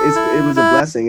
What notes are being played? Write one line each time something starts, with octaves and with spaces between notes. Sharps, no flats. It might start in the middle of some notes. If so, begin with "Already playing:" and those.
Already playing: A4
E4
E4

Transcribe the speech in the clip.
it's it was a blessing,